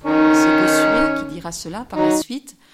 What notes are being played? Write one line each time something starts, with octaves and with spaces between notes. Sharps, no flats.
D#3 C#4 D#4
F#3 D#4